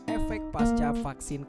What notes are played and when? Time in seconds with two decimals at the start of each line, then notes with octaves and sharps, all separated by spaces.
0.08 D#4
0.59 A#3